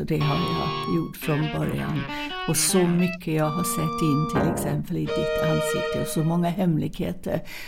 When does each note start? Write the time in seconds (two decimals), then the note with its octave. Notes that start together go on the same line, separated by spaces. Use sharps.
0.21 A#2 D3 G4 C#6
1.23 C3
1.42 A#3
1.63 F#2
1.78 C#2
1.95 C#3
2.09 D4
2.30 F#4
2.55 D#3
2.69 G3
2.84 D#2
2.99 E5
3.42 A#3 D6
4.35 C#2 G2 A#2 G#3 G5
5.05 A#4 D#5